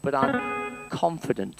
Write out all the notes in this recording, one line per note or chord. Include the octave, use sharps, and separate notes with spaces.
B3
C#4
B3
G#4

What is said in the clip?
but I'm confident